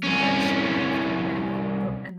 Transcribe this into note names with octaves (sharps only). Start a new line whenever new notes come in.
C2 C#4